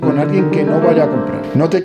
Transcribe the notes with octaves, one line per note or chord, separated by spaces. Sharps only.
C3
D3
D3
D#3
G3
A3
A#3
D4
C4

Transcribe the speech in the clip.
con alguien que no vaya a comprar. No te